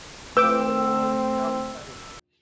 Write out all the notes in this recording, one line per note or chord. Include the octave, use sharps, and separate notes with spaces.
A3 C4 B4 G5 D6 E6